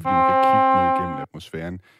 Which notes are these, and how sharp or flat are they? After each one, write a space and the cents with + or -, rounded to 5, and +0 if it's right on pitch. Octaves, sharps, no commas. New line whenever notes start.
C4 +20